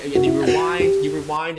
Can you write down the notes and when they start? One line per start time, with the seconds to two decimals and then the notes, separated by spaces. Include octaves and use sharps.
0.15 F#4
0.26 E4
0.47 F#4
0.80 G4